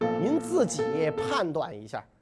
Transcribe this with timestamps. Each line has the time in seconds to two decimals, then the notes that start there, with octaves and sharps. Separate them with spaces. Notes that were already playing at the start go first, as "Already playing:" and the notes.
0.01 B1 A#2 F3 A4
0.79 A4
1.18 A4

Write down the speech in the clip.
：“您自己判断一下，